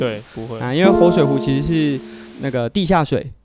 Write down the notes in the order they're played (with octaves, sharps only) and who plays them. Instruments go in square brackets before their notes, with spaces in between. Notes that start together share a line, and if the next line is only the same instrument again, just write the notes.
[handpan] G#3 A3 F4